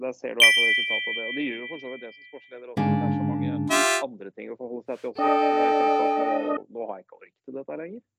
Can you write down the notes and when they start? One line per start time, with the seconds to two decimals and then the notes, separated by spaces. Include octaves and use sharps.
0.40 B6 D7 G7
2.77 G#2 D3 G#3 A#3 C#4 D4
3.70 F4 G4 E5
5.19 D4 A4 D#5 G5